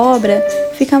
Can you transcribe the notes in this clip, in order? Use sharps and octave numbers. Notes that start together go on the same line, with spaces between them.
D5